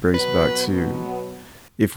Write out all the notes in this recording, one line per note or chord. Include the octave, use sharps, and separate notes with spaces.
B2 F#3 B3 B4